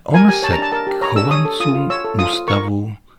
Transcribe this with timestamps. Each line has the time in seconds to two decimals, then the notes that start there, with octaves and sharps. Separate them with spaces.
0.14 A#4 G#5
0.28 G4 G#5
0.43 C#5 A5
0.53 A#5
0.58 D4 A5
0.72 A#4 A5
0.87 G4
1.01 C#5 A#5
1.16 D4 E6
1.31 C#5 D#6
1.45 A4
1.60 F4 D#6
1.75 F4
1.90 C#5 E6
2.05 A4
2.18 F4 D#6
2.34 F4
2.48 A#4 C#6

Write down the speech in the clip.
on se k chovancům ústavu